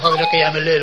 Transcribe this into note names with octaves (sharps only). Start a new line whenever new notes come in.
D6
C#6
G5
G#5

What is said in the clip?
فضل قيام الليل